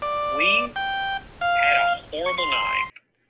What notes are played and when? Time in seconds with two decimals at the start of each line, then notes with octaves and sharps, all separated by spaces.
0.02 D5
0.76 G5
1.41 F5
2.26 C#6
2.38 C6